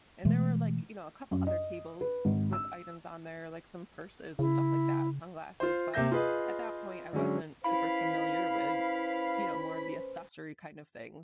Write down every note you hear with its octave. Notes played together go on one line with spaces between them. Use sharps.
B2 E3 G#3 A3
F#2
D#5
B4
G#1
E6
C#3 E4
F4 C5
C3 A#3 E5 G6 A#6
F4 G#4 B4 D#5
D3 F#3 G#3 C#4
C#4 E4 B4 C5 F5 B5